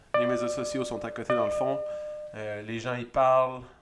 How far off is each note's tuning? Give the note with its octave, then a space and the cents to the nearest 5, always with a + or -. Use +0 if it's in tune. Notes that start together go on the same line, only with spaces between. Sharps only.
D5 +20
D5 +45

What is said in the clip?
les médias sociaux sont à côté dans le fond. Euh, les gens y parlent.